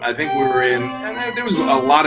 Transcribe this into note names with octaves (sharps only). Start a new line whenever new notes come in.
G4 G5
C4 D5
B5
A#3 C4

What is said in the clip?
I think we were in, and there was a lot